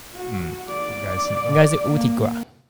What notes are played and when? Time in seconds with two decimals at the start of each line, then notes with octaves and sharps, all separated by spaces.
0.15 F#4
0.68 D5
1.86 A#3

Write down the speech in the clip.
嗯，应该是吧，应该是乌提瓜，